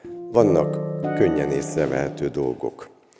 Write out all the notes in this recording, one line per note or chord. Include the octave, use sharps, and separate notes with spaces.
F4
D#3 F#3 A4 C5 D5 D#5
D4 F#4 D#5 F#5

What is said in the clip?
vannak könnyen észrevehető dolgok.